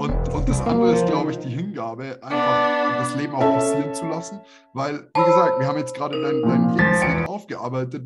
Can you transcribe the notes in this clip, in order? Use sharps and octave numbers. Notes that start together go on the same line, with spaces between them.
E1
C2
A#3
F3
D#3
B3 D4
C#4 A4 E5 A5
C5 C#5 A5 B5 E6
D#4 A#4
A#2 F3
F3 G#3 A6
E2 C#7 D7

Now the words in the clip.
Und, und das andere ist, glaube ich, die Hingabe, einfach das Leben auch passieren zu lassen. Weil, wie gesagt, wir haben jetzt gerade deinen dein Lebensweg aufgearbeitet.